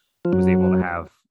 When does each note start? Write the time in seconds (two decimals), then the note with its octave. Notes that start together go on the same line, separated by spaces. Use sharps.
0.25 F3
0.33 F#2 F#3